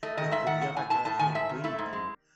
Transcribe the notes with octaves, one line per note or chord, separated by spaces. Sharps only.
A3 D#5
D#3 D#5
G#2 E5
D#3 F#5
A2 F#5
A2 G#5
A2 A5
A2 A5
D#3 G#5
G#2 E5
D#3
A3 E4
G#2
G#3